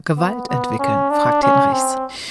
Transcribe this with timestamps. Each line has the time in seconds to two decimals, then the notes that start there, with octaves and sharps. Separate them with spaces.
0.18 B3
0.49 B3
0.79 C#4
1.10 D4
1.43 C#4
1.72 C4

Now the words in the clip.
Gewalt entwickeln? fragt Hinrichs.